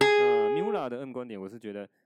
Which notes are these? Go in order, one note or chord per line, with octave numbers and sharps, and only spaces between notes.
G#4